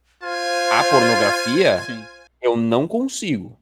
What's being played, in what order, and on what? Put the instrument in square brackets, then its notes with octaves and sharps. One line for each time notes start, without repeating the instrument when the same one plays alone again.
[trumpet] F4 [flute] C5 [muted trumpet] G#5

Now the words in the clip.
a pornografia, Sim. eu não consigo.